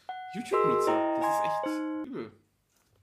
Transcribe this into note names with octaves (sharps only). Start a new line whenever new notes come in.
F#5
F#4 G#4 A#4 D#5 C6 E6
E4 C5 D#5 G5 A#5
D#5 G#5 A#5 C6 G#6
D#4 C5